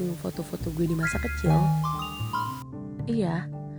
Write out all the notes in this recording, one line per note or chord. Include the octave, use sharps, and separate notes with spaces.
F6 G#6 B6 C7 D#7
D#3 G#5
C6 D6
D#6 F7
B5 C6 F6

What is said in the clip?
foto-foto gue di masa kecil. Iya,